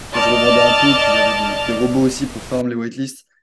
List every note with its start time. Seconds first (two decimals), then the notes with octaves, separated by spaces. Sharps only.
0.13 D5 D#5 A5 F6